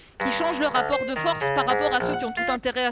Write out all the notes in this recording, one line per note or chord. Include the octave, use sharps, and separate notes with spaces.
G2
D2
C5
D#3
C#3
G#2
A#1
F#5
F4